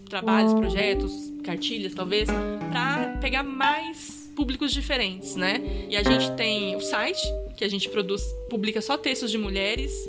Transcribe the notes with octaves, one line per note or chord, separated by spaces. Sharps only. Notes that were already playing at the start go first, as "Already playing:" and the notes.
A3
G4
G#3
E3
B3
A5
C#3 G3
C3 C4 D#5